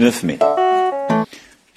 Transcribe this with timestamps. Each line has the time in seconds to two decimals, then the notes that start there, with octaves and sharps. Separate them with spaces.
0.41 D3 E5
0.57 F#4
0.92 C#4
1.10 E3 A3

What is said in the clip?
9 mai. Le